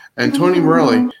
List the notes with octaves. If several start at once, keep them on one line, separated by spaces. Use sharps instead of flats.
D4
C#4
D4
F#4
C#4
C4
B3
C#4
B3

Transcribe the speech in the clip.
and Tony Morelli